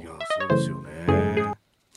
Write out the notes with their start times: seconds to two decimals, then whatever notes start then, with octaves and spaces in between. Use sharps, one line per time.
0.20 E5
0.30 D#5
0.40 C#5
0.50 F#2 C#3 E3 A3 C5
1.08 F#2 C#3 E3 A3 G#4
1.37 G#4